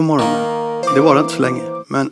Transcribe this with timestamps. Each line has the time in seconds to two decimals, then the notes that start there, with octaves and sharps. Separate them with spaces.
0.19 D#3 A#3 A#4
0.83 E3 C5 D6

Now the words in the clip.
morgonen. Det var inte så länge. Men